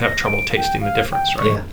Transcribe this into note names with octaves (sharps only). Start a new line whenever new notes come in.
A#6
D7
G5
F5
G5
C#6